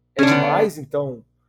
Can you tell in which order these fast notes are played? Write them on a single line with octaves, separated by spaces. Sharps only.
C#4 D4 D3 B3